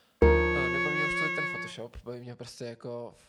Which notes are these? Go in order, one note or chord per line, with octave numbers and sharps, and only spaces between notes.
D2 F3 A#4 C#5